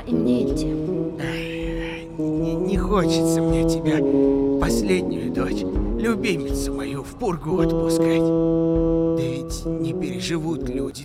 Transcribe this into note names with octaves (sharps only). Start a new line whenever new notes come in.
E2
B2
C#3
D#3
F#3
E3
E3
D#3
E3
F#3
E3
D#3
C#3
C#3
A#2
G#2
F#2
E2
E2
F#2
G#2
F#2
G#2
A#2
B2
C#3
F#3
E3
E3
E3
E3
F#3
F#3
B2
C#3
B2
C#3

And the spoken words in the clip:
и мне идти. Не, не хочется мне тебя последнюю дочь, любимицу мою, в пургу отпускать. Да ведь не переживут люди